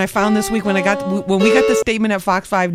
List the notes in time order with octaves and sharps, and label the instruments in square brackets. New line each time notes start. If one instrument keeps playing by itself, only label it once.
[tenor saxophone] G4
C#4
[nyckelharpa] A4 [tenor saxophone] C#5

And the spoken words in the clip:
I found this week, when I got when we got the statement at Fox Five